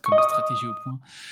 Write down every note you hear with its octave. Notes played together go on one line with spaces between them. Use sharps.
C#6
D#5
D#6